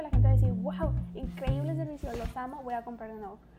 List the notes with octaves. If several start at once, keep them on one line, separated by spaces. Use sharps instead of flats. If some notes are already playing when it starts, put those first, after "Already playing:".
G#1
F#3
B1
F3
F3
C#3
E3
B3